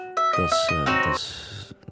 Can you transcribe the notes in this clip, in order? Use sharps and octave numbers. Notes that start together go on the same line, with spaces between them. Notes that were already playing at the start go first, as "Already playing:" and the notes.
Already playing: F#4
E5
D#5
E5
D#5
C4 D#4 F#4 C#5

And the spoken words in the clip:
dass, äh, dass,